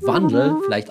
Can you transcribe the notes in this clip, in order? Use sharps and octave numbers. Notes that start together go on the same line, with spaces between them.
G4
F4
D#4
C#4
D#4
G4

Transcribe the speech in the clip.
Wandel vielleicht